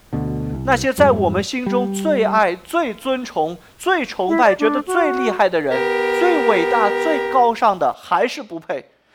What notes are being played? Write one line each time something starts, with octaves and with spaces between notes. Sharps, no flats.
D2 B2 D3
C2
F2 G#2 G3
G3
E4
D5
D4
F#4
B3 G4 A#4